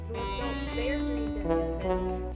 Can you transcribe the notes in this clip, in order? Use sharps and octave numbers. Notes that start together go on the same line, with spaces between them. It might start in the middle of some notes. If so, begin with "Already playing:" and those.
G3
C#4
D4
E3
F#3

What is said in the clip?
who have built their dream businesses